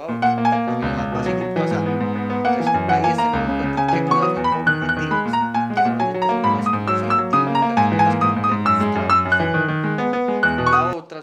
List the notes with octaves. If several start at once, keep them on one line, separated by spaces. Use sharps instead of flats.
A#2
A#2 F#5
A#3
G#5
A#3
B2
C#2
C#2
B2
F#3
F#3
E3
G#2
B3
G#2
B3
B3
A#3 F#5
E3
G#5
F#2
E3 F#5
A#3 G#5
A#3 A#5
C#2
C#3
C#3
C#3 G#5
G#5
E3
B3 C#6
F#3 D#6
E2
B5
E2
D#3 F#6
E2
F#6
D#3
G#3 B5
A#2
A#5
A#2
A#2 G#5
G#3
F#5
A#2
F#3 G#5
F#3
A#5
A#3
G#2 B5
G#2
D#6
G#2
F#3 E6
A#3
E6
F#3
C#3 D#6
A#3
A#5
A#3
G#2 G#5
E3
G#5
A#3
G#2 D#6
G#2
D#6
G#2
F#2 E6
G#3
F#2
F#2 E6
F#2
F#6
E3
D#3
D#3
G#3
B3
B3
G#3
E2 F#6
B2
C#6
D#6